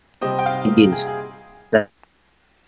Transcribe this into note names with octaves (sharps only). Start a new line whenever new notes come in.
C3 G3 C4 D#5
G5
F5
G#4
G#4